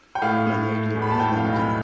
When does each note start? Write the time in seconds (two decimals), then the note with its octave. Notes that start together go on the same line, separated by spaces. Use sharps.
0.15 G5
0.22 A2 F5
0.46 A2
0.71 A3
0.95 E2
1.02 B5
1.11 A5
1.20 A2 G5
1.37 F5
1.44 B1
1.53 B5